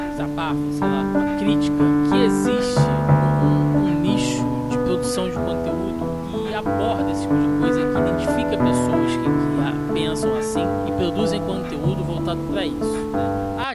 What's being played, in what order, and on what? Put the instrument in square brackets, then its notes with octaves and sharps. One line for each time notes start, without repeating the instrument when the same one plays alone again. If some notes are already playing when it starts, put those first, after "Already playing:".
Already playing: [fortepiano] D4
D3
D3
G3
D4
D3
D3
G3
B3
D2
D2
D3
D4
B2
B2
B3
B3
E2
E4
E3
A3
G2
D4
D3
B3
E2
D4
B2
E4
D3
D3
A3
A3
G2
G2
E3
B3
D2
E4
D3
A3
G2